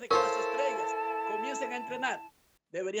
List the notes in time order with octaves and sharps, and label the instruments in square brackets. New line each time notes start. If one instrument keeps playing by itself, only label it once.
[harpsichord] C#4 F4 C5 [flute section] E4 A5 [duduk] A4 [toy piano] A#4 C#6